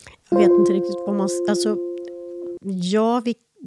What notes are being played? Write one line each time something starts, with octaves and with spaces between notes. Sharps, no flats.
F4 C5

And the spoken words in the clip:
Jag vet inte riktigt vad man... Alltså, ja, vi,